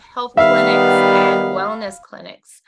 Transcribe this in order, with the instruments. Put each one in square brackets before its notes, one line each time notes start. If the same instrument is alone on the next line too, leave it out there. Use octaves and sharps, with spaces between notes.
[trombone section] D#3 B3 [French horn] G3 [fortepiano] E5 [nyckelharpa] F5 B5